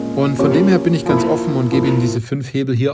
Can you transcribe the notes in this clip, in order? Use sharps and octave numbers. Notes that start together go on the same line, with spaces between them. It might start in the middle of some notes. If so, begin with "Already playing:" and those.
Already playing: A#2 G#3 C#4
F3 A#3 C#4 G4 C#5
F3 A#3 E4
F3 A#3 E4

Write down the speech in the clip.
und von dem her bin ich ganz offen und gebe Ihnen diese fünf Hebel hier